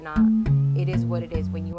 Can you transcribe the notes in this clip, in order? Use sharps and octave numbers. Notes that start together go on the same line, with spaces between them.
A3
C#3
A#2
F#2